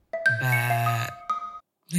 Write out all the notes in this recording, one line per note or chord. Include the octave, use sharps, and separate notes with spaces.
E5
G6
C#7
F5
D#6
D#6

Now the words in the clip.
B, no